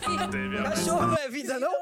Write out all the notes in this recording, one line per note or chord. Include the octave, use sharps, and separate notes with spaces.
G2 D#6
G2
G#3
F3
A#2 D6